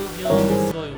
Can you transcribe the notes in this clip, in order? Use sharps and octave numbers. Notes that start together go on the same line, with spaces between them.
E5
G#1 G2 E3 G3 A#4 C#5
G#4 C5